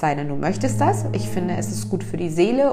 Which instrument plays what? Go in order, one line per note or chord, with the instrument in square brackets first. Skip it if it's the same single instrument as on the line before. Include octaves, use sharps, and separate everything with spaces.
[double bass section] A2 G#3 A3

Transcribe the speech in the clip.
sei denn, du möchtest das. Ich finde, es ist gut für die Seele